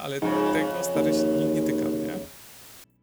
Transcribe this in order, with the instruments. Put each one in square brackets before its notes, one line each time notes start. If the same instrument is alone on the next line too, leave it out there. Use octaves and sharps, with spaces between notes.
[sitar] F2 C#3 [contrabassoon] G#2
[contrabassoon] D#2